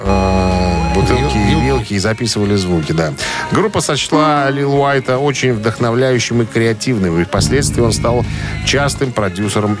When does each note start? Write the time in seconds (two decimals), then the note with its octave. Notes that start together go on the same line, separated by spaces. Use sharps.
0.05 C2 G#5
4.13 D4 C6
7.38 G#1 D2